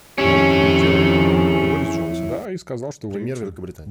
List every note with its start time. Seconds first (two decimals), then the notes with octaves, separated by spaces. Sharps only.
0.18 F2 D#3 C#4 E4 G4 C#5